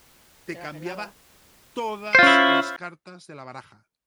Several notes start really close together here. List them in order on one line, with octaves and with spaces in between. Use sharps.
C5 F4 C#4 E4